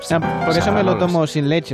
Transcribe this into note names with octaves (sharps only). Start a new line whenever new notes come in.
E2 C3 G3 G5
F5
G5